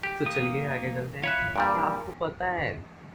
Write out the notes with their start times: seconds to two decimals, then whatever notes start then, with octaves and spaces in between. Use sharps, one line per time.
0.03 G4
0.26 A#3 D#6
1.24 F4 C#5 E5 B5 F#6
1.56 G2 A#2 G3 A#4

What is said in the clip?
तो चलिए आगे चलते हैं। क्या आपको पता है